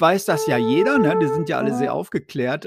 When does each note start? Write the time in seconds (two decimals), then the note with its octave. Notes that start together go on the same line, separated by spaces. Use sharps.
0.23 A4
1.60 A3
1.69 B3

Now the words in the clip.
weiß das ja jeder, ne? Die sind ja alle sehr aufgeklärt